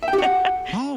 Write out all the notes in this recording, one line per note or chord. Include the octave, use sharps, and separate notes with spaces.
E5
G5
G4
F#4
F#5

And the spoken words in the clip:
Oh